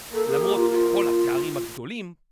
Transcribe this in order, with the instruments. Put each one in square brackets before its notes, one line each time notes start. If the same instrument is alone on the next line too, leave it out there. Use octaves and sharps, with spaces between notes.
[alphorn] A#3 [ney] A4
[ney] G#4
G4
F4
F4